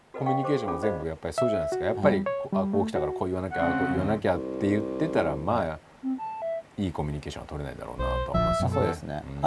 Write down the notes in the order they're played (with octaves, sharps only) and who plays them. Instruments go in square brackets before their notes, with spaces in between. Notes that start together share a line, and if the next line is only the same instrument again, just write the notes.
[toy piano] F#4 A4 B4 D#5
D#5 F5 G5 C#6
G4 C5 D6
F#4 G#4
C#4 D4 F4 G#4 A4 D6
G#4 C5 D5 D#5 F5 B5
[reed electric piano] E5
F#4
G3
C#5
G3
A3
F#4
[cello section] C#3 G#3 C4 [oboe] F#5
[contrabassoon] C2
[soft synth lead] C4
A5
E5
[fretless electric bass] B1 [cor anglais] C5
[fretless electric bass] D1 A#1 F3 [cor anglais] E5
[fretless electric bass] F#2 B2
[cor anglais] A4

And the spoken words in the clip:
コミュニケーションも全部やっぱりそうじゃないですか。やっぱりこ、あこう来たからこう言わなきゃあこう言わなきゃって言ってたら、まあいいコミュニケーションは取れないだろうなとは思いますよね。まあ、そうですね、うん。